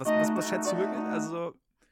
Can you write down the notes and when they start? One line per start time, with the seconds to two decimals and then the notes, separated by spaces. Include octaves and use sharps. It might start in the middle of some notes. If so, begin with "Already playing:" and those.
0.05 A3 D#4 F#4 D#5
0.36 A3 D#4 F#4
0.65 A3 D#4 F#4 D5
0.95 A3 D#4 F#4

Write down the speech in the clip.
Was, was, was schätzt du wirklich? Also,